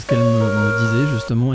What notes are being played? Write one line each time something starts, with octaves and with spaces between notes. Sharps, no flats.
C#5
A#4
A#4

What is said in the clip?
ce qu'elle me, disait justement,